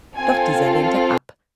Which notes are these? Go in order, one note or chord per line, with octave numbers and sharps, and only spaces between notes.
C4 F4 A4 G#5